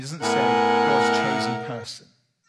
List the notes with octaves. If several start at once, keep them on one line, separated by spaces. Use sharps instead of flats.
A2 B3 A#4 F#5 G#5